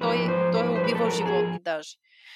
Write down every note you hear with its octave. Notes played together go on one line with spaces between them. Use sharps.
G#2 F3 B4
C5
B4
C5
B4
A4
A#4
A4
G#4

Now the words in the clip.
той, той е убивал животни даже.